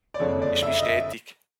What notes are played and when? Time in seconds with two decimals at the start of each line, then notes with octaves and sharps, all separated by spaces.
0.14 D5
0.19 F#1 F2 D3 F3 G#3 C#5
0.42 D5
0.63 E5
0.78 D#5
0.83 E5